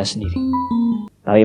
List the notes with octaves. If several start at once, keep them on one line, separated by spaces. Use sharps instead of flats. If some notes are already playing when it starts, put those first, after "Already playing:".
F2
C4
B5
A#3
G#3